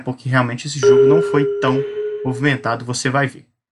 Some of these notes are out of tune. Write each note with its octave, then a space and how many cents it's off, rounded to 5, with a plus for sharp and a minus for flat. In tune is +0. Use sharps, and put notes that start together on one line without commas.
G#4 -35
G#4 +20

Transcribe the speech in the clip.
Porque realmente esse jogo não foi tão movimentado, você vai ver.